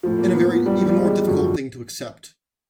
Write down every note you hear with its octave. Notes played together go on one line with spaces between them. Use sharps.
A2 F3
A#3
B3
G3
G3
G#3
F#2 D3 F3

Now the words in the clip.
and a very even more difficult thing to accept.